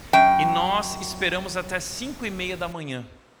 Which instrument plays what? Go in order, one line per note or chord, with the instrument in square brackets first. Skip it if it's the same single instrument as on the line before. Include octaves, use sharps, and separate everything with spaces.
[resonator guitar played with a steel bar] F#2 G5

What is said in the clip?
e nós esperamos até 5h30 da manhã,